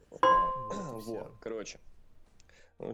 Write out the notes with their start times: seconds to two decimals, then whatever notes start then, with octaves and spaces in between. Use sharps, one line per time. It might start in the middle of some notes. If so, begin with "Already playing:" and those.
0.23 C5 C6